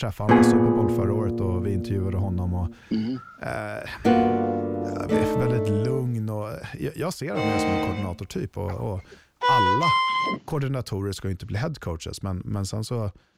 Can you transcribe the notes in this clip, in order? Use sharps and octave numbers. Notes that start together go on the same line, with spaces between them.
A#2 B3 G#4
G2 D3 A#3 B3 F4 F#4
A3 D4 D#4 A4
D2 D#3 C5 F#5
B4
C6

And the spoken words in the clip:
Träffade han på Super Bowl förra året och vi intervjuade honom. Och, mm. eh, väldigt lugn och jag, jag ser honom mer som en koordinatortyp. Och, och alla koordinatorer ska ju inte bli headcoaches, men, men sen så